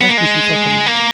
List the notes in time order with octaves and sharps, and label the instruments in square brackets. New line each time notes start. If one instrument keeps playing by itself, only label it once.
[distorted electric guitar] B3
A#3
G#3
A#3